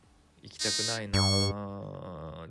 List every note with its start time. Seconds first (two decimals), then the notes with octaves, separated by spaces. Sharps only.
0.60 D#4
1.14 G2 C#6